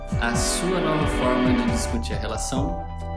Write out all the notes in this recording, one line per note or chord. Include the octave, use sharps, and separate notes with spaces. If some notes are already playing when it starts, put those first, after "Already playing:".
G#3 B3 D4 F#4